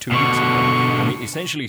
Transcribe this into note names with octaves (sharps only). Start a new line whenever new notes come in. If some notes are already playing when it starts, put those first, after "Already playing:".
B2 D3 C#6